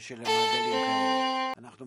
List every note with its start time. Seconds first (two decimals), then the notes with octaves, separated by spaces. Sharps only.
0.25 A4
0.71 C4